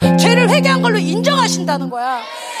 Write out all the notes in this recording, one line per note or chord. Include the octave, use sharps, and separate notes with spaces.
F3 C4 C5 D5 G#5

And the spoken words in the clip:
죄를 회개한 걸로 인정하신다는 거야.